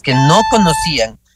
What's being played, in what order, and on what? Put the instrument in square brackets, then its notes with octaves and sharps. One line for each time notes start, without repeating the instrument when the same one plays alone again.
[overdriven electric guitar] A5